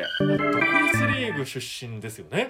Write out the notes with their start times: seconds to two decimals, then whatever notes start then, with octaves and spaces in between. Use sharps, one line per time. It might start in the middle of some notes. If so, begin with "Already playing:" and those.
0.03 F#6 G6
0.20 D3 G3 D5
0.39 D4 G#4 E5 C6
0.61 E4 G5 B5 D6
0.94 A2 D5 A5
1.23 A5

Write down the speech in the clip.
だって独立リーグ出身ですよね。